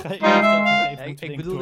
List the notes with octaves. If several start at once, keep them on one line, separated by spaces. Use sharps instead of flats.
G3 G#3 D#4 F4 C6
E5
F5